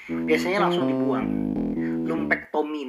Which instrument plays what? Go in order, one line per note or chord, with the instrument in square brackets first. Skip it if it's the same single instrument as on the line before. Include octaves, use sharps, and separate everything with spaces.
[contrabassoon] E2
F3
C3
G#1
E1
E2
D2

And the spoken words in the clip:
biasanya langsung dibuang. Lumpektomi